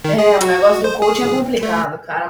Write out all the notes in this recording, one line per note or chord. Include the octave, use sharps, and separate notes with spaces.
D#3
G#4
F#4
C5
G#4
A3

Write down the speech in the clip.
É, o negócio do coaching é complicado, cara.